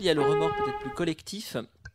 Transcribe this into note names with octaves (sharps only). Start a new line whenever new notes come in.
G#4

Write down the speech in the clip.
Il y a le remords peut-être plus collectif